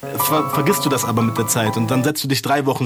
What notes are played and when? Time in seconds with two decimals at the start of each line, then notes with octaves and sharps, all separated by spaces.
0.03 C#3
0.20 B5 D6
0.27 C#3
0.36 C#6 E6
0.53 C#3 B5 D6
0.70 B5 D6
0.78 C#3
0.86 B5 D6
1.03 E3 B5 D6
1.20 C#6 E6
1.28 E3
1.36 B5 D6
1.54 E3 A5
1.66 G5 B5
1.78 E3
1.91 D5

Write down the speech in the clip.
ver vergisst du das aber mit der Zeit und dann setzt du dich drei Wochen